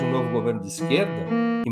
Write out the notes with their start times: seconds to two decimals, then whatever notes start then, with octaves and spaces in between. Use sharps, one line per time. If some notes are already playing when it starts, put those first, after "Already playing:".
Already playing: E3
0.79 E3
1.27 A#3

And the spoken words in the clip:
do novo governo de esquerda